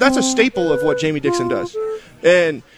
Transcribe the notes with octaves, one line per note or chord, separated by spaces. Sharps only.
C4
B4
F4
A4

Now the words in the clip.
That's a staple of what Jamie Dixon does. And